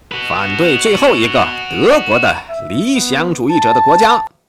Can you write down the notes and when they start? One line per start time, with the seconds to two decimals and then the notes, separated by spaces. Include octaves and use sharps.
0.12 F#4 B4
2.49 E5
2.91 B3
3.50 A5